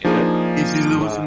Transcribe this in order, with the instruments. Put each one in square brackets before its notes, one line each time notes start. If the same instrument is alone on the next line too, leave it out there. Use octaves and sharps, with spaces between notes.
[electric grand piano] F3 A#3 [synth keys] D4 D#4 G#4